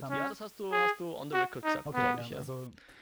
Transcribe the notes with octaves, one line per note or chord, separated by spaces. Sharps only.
C#4
G#4
F#4
D#4
B3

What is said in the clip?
sammelt. Ja, das hast du, hast du on the record gesagt, okay, glaube ich. Ja, Also